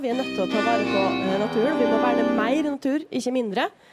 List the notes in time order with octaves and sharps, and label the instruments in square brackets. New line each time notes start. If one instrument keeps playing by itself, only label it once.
[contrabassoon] C2 [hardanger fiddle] D#5
[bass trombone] A#2 [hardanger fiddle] D4 D5
[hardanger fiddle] F4 F#4
[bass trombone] E2 [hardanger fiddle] G#3 G5
[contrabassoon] C2 [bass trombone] D4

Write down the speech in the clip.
Vi er nødt til å ta vare på eh, naturen. og Vi må verne mer natur, ikke mindre.